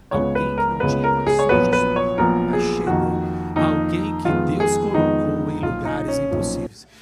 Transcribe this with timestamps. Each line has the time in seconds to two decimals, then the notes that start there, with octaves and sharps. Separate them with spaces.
0.11 C#2 C#3 G#3 B3 C#5
0.35 B4
0.58 A#4
0.80 C#2 C#3 G#3 B3 B4
1.04 A#4
1.27 G#4
1.39 C#5
1.49 A#1 A#2 F#3 B3 B4
1.73 B4
1.96 C#5
2.18 A#1 A#2 F#3 B3 A#4
2.53 G#4
2.87 F2 D#3 A#3 F#4
3.56 F2 D#3 A#3 D#4
4.25 F2 D#3 G#3 B3 F4
4.60 G#4
4.94 F2 D#3 G#3 B3 D#4
5.62 B1 A#2 F3 F4
5.85 D#4
6.08 C#4
6.31 B1 A#2 F3